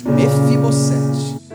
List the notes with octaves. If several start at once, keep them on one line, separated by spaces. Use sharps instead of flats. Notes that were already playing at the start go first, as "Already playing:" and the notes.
A#2 C#3